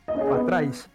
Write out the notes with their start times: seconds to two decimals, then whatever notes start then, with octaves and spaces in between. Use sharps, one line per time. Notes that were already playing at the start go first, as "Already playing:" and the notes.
0.08 D#5
0.15 C#4
0.21 G#4
0.27 D#5
0.34 B3